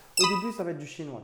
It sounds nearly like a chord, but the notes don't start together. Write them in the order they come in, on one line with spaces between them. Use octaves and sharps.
E7 D#6 B5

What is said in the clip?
Au début, ça va être du chinois.